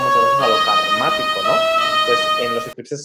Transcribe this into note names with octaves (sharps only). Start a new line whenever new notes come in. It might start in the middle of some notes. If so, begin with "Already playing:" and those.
Already playing: C#5
D#5
D#5
E5
D#5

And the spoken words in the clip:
muchas veces a lo karmático, ¿no? Entonces, en los eclipses